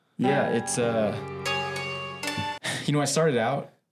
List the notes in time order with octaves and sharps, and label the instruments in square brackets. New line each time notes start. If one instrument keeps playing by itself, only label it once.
[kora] G3 G#4 [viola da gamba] A#3
[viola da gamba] F#2 C#3 G4
[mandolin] C#5 G#5 D#6
C#5
D4 A5